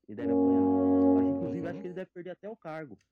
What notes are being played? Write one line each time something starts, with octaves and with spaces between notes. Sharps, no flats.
F#2 A#3 C#4